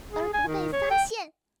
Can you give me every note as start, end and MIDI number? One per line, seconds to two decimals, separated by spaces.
0.12 0.29 68
0.34 0.43 80
0.48 0.71 51
0.73 0.88 73
0.91 1.02 79